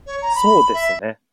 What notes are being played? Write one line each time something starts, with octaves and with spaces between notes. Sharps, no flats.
C#5
A#5
B5
E5